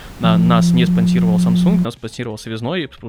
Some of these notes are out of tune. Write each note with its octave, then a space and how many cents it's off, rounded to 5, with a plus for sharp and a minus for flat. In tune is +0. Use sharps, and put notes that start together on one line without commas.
F3 -15
F3 +30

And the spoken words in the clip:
э, нас не спонсировал Samsung, нас спонсировал Связной,